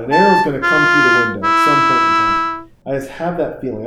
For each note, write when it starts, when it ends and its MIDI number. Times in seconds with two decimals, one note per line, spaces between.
0.12 0.43 81
0.63 1.33 65
1.44 2.63 64